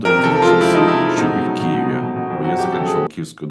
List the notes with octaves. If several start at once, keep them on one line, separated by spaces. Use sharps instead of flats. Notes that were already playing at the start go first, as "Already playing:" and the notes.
F2 A#4
C3
A4
F3
G#3 F4
F3 E4
F3 D#4
C3 E4
G#3
B2 D#4
B2
F#3
B2
B2
B2
B2
B2
F2
F#3 F#4
F2 G4
C#3 A4
G#4